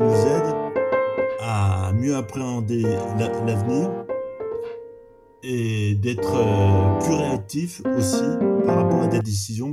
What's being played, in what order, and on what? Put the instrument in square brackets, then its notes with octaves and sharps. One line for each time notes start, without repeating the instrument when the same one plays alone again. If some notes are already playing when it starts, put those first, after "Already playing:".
Already playing: [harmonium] D3 A3 D4 [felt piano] G4 A4
[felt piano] A#4
A4
C5
C5
C5
[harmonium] A#2 G3 A#3 [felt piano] A#4
[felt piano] A#4
A#4
C5
A4
A#4
[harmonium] E2 E3 G3 D4 [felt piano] A#4
[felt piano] C4
A#3
G3
G3
F3
E3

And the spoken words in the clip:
nous aident à mieux appréhender l'avenir et d'être euh, plus réactif aussi par rapport à des décisions